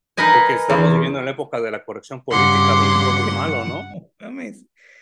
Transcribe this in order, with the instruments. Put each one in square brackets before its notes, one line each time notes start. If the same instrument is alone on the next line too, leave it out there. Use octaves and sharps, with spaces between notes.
[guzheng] D#4 A#4 B4 D#5 G#5
E2
[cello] G2 C#3 [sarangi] F#5 [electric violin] C6 D6